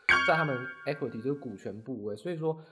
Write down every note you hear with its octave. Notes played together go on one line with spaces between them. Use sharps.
C#6 F6 G6 G#6 C#7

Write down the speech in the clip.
在他们 equity 就是股权部位，所以说